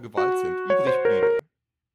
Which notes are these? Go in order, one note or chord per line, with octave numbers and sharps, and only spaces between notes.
F#4
C#5
C5
A#4
A#4